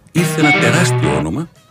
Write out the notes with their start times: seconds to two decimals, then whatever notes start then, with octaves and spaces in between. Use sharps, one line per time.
0.18 D#3
0.41 D#4 F#5
0.54 E3 G3
0.73 B2
1.03 C2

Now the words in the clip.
Ήρθε ένα τεράστιο όνομα,